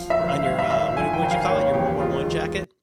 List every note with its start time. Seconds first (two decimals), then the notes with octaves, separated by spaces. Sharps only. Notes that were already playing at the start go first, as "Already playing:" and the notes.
Already playing: F3 F5
0.10 E5
0.19 G#1
0.28 F5
0.45 G3 F5
0.59 E5
0.70 G#1 E5
0.97 F3 G#5
1.13 G5
1.22 G#1
1.31 F5
1.48 A#3 C#5
1.74 E2 G4
2.00 G#3 F4
2.25 E2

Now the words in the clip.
on your uh, what what did you call it? Your World War One jacket.